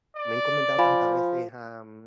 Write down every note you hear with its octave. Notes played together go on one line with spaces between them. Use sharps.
D5
F3 F5 G#5 B5